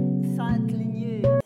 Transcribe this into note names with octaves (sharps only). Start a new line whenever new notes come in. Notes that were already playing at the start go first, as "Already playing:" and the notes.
Already playing: C#3 F#3 B3
B2 A3
B2 C#5